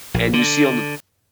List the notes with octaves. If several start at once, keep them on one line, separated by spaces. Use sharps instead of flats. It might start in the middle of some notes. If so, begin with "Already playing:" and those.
A#1
D3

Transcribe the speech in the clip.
and you see on the